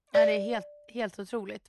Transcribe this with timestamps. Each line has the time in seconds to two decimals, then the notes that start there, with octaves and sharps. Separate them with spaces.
0.15 D5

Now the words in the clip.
Ja, det är helt, helt otroligt.